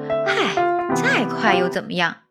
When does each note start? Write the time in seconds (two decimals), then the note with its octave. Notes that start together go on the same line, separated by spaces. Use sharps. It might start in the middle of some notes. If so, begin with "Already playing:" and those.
Already playing: D3 A3 C4
0.10 E5
0.26 G4
0.57 F4
0.79 F4
0.89 C3 E3 B3 G4
1.47 F4
1.52 G4